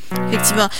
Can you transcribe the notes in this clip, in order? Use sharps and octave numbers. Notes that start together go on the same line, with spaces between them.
B2 F#3
B1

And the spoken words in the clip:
Effectivement.